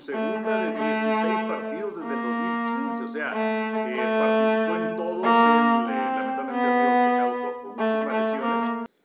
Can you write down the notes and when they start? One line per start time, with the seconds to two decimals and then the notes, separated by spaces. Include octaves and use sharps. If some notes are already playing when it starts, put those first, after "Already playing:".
0.13 A3
0.46 A3
0.77 A3
2.05 A#3
3.33 A3
3.96 A3
5.23 A#3
5.87 C4
6.51 B3
7.79 A3
8.11 A3
8.42 A#3